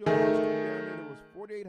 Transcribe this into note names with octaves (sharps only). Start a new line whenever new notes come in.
D#3 A3 G#4